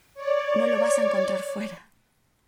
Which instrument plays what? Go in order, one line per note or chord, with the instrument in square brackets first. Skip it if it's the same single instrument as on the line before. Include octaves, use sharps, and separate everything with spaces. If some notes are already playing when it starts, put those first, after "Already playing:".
[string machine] C#5 D5